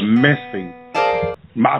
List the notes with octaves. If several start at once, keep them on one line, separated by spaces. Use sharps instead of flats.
B3
G#4 A#4 C5 D5 F5 A5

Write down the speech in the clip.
missing. My